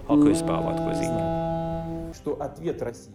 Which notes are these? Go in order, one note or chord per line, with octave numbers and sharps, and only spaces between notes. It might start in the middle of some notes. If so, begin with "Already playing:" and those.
D3
E3